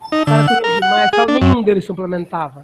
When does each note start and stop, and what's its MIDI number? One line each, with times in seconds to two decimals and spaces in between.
0.12 0.23 63
0.27 0.46 50
0.48 0.58 78
0.64 0.79 70
0.82 1.09 78
1.13 1.24 68
1.28 1.37 62
1.41 1.53 42